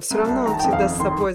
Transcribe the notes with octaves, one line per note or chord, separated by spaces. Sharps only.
C2
A5
C2
D#3 A#5
A5
G5
F2
F5
F2
D#3 C6